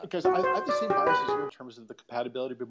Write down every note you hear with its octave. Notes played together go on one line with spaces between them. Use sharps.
F#4
C5
D5
G4
B4
G#4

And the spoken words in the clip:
because I, I have the same bias as you in terms of the compatibility being